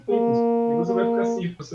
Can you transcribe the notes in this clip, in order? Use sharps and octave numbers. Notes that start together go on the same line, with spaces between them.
A#3
A#3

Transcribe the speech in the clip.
feitas. E você vai ficar assim, você